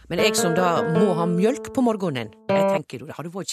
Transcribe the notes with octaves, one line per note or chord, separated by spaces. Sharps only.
A3
A#3
B3
A#3
A3
G3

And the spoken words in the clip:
Men jeg som da må ha mjølk på morgenen, jeg tenker jo det hadde vært